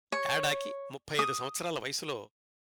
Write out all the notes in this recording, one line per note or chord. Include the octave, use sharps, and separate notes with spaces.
C#5
D#6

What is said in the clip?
యాడాకి ముప్పై ఐదు సంవత్సరాల వయసులో